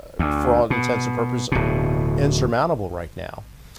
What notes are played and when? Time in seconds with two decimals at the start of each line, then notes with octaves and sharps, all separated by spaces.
0.19 D2
0.70 B2
1.52 D1 B2